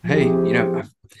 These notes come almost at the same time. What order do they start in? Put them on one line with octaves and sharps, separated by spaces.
F3 G#4 G4 E4 C4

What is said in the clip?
Hey, you know, I've